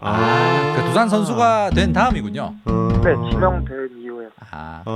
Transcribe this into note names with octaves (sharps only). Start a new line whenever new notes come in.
F4 A4
D#2
G#3
F3
G2 F3
E3
C2 G#3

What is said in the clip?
아, 아. 그 두산 선수가 된 다음이군요. 어. 네, 지명된 이후에 아, 어.